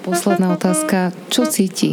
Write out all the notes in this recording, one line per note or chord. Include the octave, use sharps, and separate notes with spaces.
F4
F4
D#4
D#4
D#4